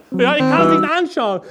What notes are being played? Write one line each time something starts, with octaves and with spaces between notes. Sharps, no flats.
F#3 C4
D#3 C4
E3 G3 D#4 F#4 E6